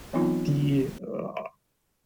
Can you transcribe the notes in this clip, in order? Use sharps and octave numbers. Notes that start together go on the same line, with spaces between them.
E3 F#3 B3 C4 D#4 F4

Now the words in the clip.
die äh,